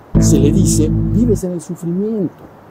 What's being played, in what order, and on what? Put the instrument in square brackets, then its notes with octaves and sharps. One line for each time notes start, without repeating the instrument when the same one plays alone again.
[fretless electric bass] G#1 A2 E3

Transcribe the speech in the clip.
se le dice, vives en el sufrimiento.